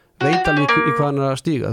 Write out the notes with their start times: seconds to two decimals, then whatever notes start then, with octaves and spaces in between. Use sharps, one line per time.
0.21 F#4
0.33 F#4
0.45 G4
0.57 C#4
0.69 A#3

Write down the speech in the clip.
veit alveg í, hvað hann er að stíga?